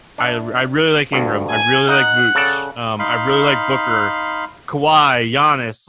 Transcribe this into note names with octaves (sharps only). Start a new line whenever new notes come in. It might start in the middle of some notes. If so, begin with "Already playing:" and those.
D4 D5 E5
D2 G2
G#5
D#4 F#5
C#3 A4 D5
D#4 F5 B5 C6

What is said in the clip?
I I really like Ingram. I really like Vooch. Um, I really like Booker, Kawhi, Giannis.